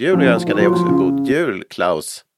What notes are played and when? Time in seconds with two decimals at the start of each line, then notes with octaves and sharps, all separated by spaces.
0.13 F3 C#4
0.24 F3
0.36 F3
0.47 D#3 F#4
0.58 F#3 F4
0.73 F3
0.88 C#3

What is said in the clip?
jul och jag önskar dig också god jul Klaus.